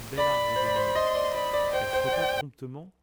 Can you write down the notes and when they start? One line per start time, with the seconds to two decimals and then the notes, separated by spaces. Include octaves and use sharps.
0.17 D5 B5
0.56 C5
0.66 D5
0.76 C5
0.95 D#5 C6
1.15 D5
1.34 D5 B5
1.53 D5
1.73 C5 G5
1.93 C5
2.12 D5